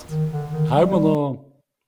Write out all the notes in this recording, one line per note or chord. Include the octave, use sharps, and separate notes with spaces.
D#3
D3
D#3
G3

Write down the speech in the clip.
Shit. Haben wir noch.